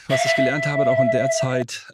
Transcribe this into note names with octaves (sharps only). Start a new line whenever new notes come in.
E5
F5
E5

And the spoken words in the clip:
was ich gelernt habe, auch in der Zeit,